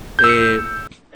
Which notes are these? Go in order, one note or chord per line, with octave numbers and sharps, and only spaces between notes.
G6
E6
C#7